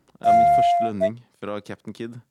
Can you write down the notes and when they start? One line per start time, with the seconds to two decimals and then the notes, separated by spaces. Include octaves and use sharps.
0.25 F5
1.01 E5